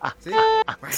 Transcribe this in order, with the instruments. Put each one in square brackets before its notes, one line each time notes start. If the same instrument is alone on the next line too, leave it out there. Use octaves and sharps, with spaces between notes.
[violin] A4